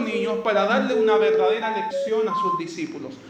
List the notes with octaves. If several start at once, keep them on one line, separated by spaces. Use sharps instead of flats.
A#4
D#5
G#3
A4
A5
C#5
A4
C6